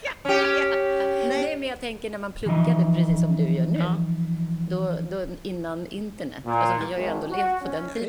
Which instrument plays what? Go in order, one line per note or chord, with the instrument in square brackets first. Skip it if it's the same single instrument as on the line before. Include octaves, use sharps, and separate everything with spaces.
[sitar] C#4 G4
[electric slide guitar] E3 F3 D#4 D#5 E5
[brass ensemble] A#2
G#1
F#4
C#4